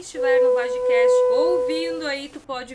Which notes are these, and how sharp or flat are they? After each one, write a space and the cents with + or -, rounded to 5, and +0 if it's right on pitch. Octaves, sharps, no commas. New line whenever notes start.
B4 +20